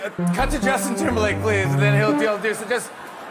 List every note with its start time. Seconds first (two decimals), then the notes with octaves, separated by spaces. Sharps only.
0.19 F3
0.39 D1
0.62 G3
1.10 F2
1.31 G2
1.64 C#3
2.08 D4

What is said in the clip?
Uh, cut to Justin Timberlake, please, and then he'll, deal do, so just